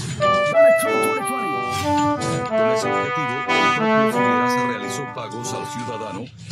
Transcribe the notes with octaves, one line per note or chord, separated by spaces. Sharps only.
B2 G3 D5
E5
A2 G3 A4
G4
B2 G3
D4
A2 E3 G3 B3
A3
G2 D3 G3 B3
G2 E3 G3 B3
A3
B2 G3 B3
B2 G3 B3
D4
B2 G3